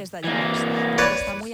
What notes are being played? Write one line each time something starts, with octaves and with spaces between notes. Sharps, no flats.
E3 A#3
B4 C#5 D5